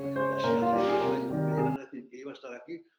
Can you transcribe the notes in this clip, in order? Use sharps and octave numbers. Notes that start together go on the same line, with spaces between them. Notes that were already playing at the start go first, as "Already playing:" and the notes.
Already playing: C#3 C#5
G#3 C5
C5
A#2 A#4
F4
G3 G4
G#4
C3 A#4
D#3 G3
A#4
C3 G#4